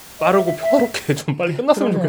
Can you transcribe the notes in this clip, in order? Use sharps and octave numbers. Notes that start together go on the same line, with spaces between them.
D#5
E5
E5
E5